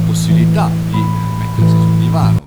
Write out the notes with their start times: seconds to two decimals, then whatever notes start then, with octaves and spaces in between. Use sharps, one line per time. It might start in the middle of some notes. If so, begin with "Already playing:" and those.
Already playing: A2 E3
0.30 A2 E3
0.94 A2 E3 B5
1.58 A2 E3
2.22 A2 E3